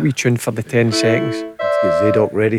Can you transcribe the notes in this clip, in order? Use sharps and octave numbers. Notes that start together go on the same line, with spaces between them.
A3 E4
C5 D5 E5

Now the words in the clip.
wee tune for the ten seconds. Need to get Zadok ready